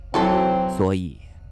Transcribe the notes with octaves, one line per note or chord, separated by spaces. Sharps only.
E3 F#3 C4 F#4 A4 C5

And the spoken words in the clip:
所以，